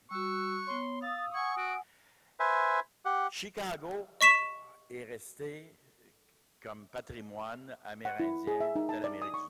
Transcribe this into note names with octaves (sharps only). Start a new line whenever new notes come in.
G3 F#4 C#6 E6 F#6
B3 C#5 C6
F5 D#6 E6 A6
F#5 G#5 C#6 G#6
F#4 D7
B4 C5 E5 G#5
G4 F#5
D#5 C#6 B6 E7
F#5
E4
G#4
E5
D#4
A5
D5
D#6
C#6